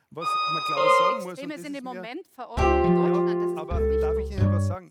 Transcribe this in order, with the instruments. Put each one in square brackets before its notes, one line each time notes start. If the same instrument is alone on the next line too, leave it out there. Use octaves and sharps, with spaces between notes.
[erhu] D#6
[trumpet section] A#4 C6 [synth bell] C5 C#5
[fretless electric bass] C#2 [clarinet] F4 [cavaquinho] G4 C5 E5
[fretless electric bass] F3
[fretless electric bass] C#2 [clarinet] A4
[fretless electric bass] G2 G3 [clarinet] C#5